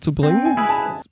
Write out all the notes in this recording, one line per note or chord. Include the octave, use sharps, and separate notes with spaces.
C4
G#5
E4 G#4 B4
A5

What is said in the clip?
zu bringen,